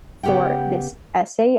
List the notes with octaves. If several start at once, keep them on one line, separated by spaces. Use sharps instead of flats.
C#3 B3 G4 F#5 G5